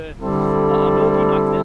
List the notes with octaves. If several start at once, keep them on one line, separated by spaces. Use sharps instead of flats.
D3 G3 C4 E4 A4